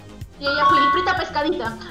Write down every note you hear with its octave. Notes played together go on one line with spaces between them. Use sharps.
F6
F#6
C#6
F#6
B6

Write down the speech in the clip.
y ella fui frita pescadita.